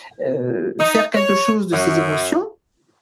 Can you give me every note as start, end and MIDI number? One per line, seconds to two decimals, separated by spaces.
0.79 1.03 63
1.15 1.52 73
1.73 2.38 42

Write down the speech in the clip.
euh, faire quelque chose de ses émotions.